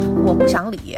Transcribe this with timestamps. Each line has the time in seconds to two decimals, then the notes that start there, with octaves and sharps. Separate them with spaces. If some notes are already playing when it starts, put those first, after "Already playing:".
Already playing: E2 B2 G3
0.16 E2
0.40 C5